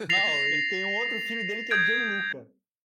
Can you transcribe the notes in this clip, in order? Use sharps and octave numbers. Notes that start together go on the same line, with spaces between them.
A6 A#6 C7 F7
D#6 G6 G#6 D7